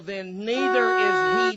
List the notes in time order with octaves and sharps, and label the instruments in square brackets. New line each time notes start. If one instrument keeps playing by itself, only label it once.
[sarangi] F#4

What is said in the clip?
then neither is he